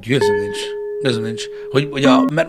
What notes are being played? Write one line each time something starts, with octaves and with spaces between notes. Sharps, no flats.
G#4
C4